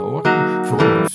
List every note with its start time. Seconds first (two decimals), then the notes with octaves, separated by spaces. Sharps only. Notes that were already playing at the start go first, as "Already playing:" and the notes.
Already playing: G#4
0.25 F#3 A#3 D#4 F#4
0.72 G#4
0.79 A2 E3 G3 A#3 A4